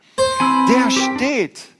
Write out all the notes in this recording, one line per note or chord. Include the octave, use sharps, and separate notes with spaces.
C5
E3 C4 G#5 B5 E6
G4 A#4 G5
D4 F4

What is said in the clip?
Der steht